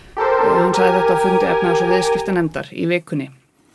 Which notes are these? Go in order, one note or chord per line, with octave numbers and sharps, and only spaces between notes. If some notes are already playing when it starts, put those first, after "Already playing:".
G4 A4 A#4 C5
G4 A#4 G#5